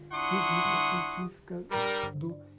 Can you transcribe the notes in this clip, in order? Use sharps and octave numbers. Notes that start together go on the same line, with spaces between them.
D4 E4 F#5 C6 C#6 D#6
G3 A#4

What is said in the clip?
revista científica do